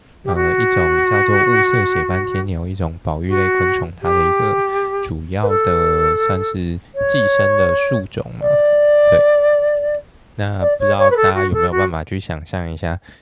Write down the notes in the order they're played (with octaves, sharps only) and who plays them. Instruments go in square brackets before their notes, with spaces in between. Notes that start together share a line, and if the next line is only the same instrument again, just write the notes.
[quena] G4
F#4
F#4
G4
B4
A4
C#5
D5
D5
C#5
C#5
B4
A4
F#4
A4
F#4